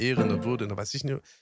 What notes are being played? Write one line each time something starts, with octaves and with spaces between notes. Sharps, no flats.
D3 F3 A#3 A4 C5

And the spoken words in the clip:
Ehre, in der Würde, in der weiß ich nicht,